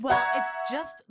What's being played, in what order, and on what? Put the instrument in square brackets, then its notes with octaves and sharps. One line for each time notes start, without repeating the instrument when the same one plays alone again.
[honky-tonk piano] E5 F#5 A#5 C#6 G#6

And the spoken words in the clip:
Well, it's just